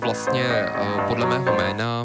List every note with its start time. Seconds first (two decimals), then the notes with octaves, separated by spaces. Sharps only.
0.02 A1 B4
0.27 A1 C5
0.50 A1 D#5
0.75 A1
0.98 G2
1.23 F#3
1.47 A1 C5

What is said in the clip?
vlastně uh, podle mého jména